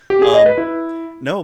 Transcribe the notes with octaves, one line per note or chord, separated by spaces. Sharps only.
G4
G#4
D#5
B4
E4